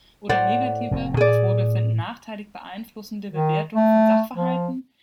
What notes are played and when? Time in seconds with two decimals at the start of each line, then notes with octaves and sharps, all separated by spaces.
0.29 A2 C5 D5 F#5
0.91 F1 A2 C4
1.17 A2 G#4 D5
3.32 D#3
3.74 A3
4.36 F3